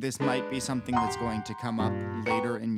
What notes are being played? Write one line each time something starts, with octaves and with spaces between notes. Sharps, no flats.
G#3 D4 B4
F#5 A#5 C6
G4
G2 A#2
B3 G5 A#5 C#6 C#7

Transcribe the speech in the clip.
this might be something that's going to come up later in